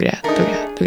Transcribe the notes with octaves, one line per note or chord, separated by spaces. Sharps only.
A3 D4 D#4 G#4 A#4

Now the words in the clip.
grät och grät och